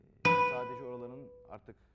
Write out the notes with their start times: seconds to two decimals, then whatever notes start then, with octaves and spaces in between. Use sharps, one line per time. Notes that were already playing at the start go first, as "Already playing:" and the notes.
0.25 B4